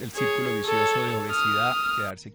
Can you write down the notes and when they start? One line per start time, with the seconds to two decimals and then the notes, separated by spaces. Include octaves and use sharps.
0.14 G#4 C#5
0.65 A4 C#5
1.30 D#6 F6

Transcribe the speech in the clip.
el círculo vicioso de obesidad, quedarse